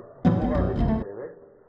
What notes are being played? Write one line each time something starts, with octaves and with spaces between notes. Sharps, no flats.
A2 E3 F#3 B3
G#1 B3
A#1 F#2
D#1 G#1 C#2 A#3
A3